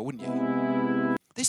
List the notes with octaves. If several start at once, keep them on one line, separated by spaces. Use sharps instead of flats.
C3 G#3 B3 E4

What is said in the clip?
wouldn't you? This